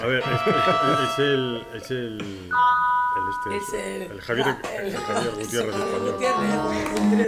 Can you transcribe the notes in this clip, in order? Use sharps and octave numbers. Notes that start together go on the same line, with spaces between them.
A#3 E5
B5 D#6 F#6
G#4
G3
F#4
C#2
D#4
G#2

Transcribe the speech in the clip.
A ver, es, es- es el... Es el... El, este, Es el, el Javier, ah, el Javier Gutiérrez español. Gutiérrez o el Antonio